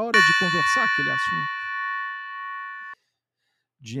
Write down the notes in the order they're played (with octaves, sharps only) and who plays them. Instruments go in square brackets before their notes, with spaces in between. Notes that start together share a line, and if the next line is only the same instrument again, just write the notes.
[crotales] C#6 F#6 A6 A#6 D7 F#7